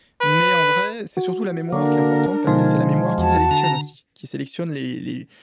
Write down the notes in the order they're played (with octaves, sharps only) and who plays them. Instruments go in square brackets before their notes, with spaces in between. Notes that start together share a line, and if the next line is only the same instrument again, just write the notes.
[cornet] B4
[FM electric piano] F#4
[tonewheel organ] D3 A#3 [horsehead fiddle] D4 A#4
[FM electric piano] B2 D3 D#4 [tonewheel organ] F3 G#3
[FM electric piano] E2 [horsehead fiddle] F#4 A5
[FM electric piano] D3 [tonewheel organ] A#5